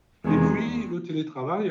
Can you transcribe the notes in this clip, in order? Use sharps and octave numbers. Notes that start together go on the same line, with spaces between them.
E2 C3 D#3 G#3